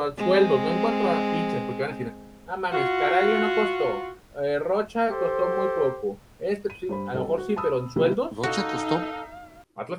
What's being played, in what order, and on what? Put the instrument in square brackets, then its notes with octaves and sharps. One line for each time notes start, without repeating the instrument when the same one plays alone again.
[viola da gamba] G#3 C4
[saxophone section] F4 F#4
[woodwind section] G4 A4 C5
[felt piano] D#7
G2 C5 B5
B1 G3 A4
F#4
A5 B5 D#6 E6
C3 D#3 F3 F#3 A#3 E4
[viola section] D#4 [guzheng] F#4 [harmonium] A4 [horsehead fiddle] F5